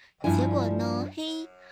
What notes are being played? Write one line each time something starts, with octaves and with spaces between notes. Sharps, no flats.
G2 F3 D4 E4 G#5